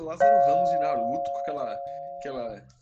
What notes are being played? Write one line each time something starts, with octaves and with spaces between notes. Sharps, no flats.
C#5 F5